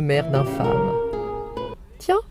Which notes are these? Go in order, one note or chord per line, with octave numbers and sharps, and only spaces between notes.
E3
G4
C#3
A#4
G#4
B4